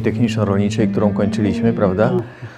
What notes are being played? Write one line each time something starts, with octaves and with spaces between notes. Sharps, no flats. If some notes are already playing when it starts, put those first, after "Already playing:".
Already playing: A2 A3
G3
G3
A3
A#3
F3
F#3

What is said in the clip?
Techniczno-Rolniczej, którą kończyliśmy, prawda?